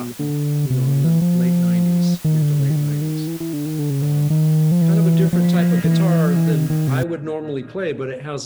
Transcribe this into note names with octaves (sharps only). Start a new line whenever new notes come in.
D3
C3
C#3
E3
F3
D#3
D3
C#3
D#3
D3
D#3
E3
E3
D3
D#3
D3
C#3
D3
D#3
F3
E3
F3
E3
F3
E3
D#3
D#3
C3